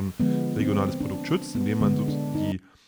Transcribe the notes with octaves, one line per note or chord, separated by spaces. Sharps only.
D3 F3 G#3 B3
C4
D4
B3
D3 G#3 B3
D4
D#4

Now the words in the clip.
ein regionales Produkt schützt, indem man so die,